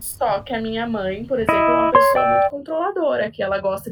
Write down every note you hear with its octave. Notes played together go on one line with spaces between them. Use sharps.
E4 D#5
C#5 C6
D5 G5 E6